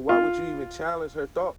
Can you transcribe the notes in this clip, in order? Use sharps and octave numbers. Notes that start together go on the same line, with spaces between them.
F4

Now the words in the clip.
why would you even challenge her thought